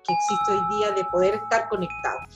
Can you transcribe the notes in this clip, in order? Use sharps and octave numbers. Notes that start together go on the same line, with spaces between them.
G#5
E6
D#7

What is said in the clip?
que, existe hoy día de poder estar conectado.